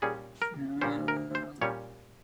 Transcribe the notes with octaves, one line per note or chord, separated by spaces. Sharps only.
A#2 G3 C#4 G#4
A#4
A#2 G3 C#4 C5
A#4
C5
A#2 G3 C#4 C#5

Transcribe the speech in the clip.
uh,